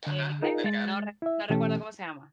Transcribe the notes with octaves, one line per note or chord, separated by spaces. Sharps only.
D3
D#4 F4 G#4 A#4
G#3 A6
E4 E5
B2 E3 A3 C#4 G4 A4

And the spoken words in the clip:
Ajá, del ca- no, re- no recuerdo cómo se llama.